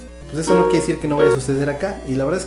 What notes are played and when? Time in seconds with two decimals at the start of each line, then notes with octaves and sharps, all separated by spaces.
0.47 D#4 F#4 A#4 C#5
1.17 F#4 A#4 C#5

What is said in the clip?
pues eso no quiere decir que no vaya a suceder acá, y la verdad es